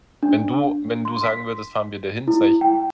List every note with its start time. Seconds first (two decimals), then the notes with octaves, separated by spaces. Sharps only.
0.23 D4
1.05 C6
1.24 B6
2.28 E4
2.61 G5